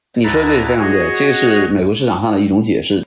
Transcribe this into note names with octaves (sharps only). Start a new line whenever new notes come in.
D2 E4 B4 A#5 A6
F#4 G#4 C#5 D#5 F#5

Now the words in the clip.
你说这是非常对，这个是美国市场上的一种解释。